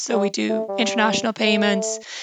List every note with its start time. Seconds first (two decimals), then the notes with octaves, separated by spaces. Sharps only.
0.12 G3
0.49 A3
0.69 G3
1.44 A3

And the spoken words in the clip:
So we do international payments